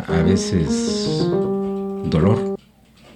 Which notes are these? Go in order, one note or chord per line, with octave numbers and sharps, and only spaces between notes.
G3
A#3
G#3
A#3
G#3
D#3
F3
G3
G3
G3